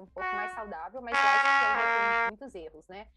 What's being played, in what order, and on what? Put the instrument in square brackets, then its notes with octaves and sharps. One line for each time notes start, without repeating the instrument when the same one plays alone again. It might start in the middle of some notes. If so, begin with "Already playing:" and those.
[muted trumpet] F#4
C#4
C#4
A#3